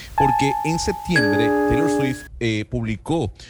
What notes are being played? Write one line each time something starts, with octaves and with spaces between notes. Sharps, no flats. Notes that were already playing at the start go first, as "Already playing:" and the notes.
G#5 A5
D4 G#4 G#6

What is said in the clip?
Porque en septiembre Taylor Swift eh, publicó